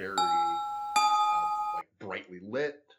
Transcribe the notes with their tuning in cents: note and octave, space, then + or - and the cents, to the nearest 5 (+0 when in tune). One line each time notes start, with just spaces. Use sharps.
G#5 +0 E6 +25
G#5 +25 D#6 +5